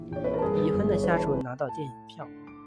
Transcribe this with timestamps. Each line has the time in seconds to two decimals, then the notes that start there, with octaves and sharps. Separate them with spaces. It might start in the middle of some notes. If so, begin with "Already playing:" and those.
Already playing: A#1 E3
0.11 A#1
0.16 C#5
0.24 B4
0.34 A#4
0.42 G2 G#4
0.73 G1
0.94 C#5
1.04 E3 B4